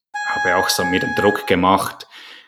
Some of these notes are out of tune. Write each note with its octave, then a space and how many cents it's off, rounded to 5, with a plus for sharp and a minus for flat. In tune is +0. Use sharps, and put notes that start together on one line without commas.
G#5 +0
G#5 +5